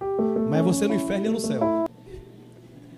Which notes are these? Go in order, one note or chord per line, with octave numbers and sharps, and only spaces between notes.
G4
A3
A3
C#4
C#4
E4
G4
A3
A3
E4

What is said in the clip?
mas é você no inferno e eu no céu.